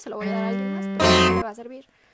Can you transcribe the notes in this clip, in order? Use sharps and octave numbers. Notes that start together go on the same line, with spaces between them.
G3
F2 F#3 A3 C4 D#4 C6